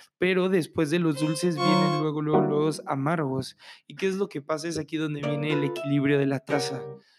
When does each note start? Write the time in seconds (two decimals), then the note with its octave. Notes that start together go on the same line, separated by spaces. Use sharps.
1.15 C5
1.58 F#3 F4 C5 C#6
2.33 F#3 G3 A#3 E4 F#4
5.23 B1 A#3 D5
5.50 F4 A4 B4
5.77 E5
6.49 C2 C#3 G4 A#4 F#5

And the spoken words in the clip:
pero después de los dulces vienen luego, los amargos. ¿Y qué es lo que pasa? Es aquí donde viene el equilibrio de la taza.